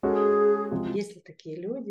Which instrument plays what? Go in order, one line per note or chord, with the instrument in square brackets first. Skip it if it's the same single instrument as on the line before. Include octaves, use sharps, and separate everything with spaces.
[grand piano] G#3 C#4 F#4 A4 [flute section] G#4
[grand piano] C3 F3 G#3